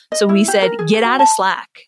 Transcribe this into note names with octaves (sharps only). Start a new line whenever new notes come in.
D#5
E4
G4
A#4
G#4
G#4
F#4
A5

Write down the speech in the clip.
So we said, get out of Slack.